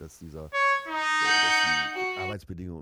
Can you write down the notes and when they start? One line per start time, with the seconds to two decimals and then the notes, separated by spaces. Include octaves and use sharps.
0.54 C#5
0.88 D#4
1.23 F#5 G6
1.94 F#4